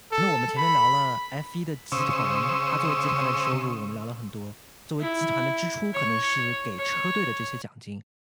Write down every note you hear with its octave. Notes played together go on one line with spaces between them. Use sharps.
A4
B5
C#3 C5 C#6 D#6 E6
E4
C#5
C#5